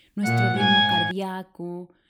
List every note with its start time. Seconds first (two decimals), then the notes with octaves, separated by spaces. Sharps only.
0.24 A#2 F#5
0.56 G#2 G#5